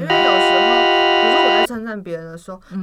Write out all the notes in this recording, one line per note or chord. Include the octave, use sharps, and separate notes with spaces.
F4 G4 D#5 F#5 B5 F6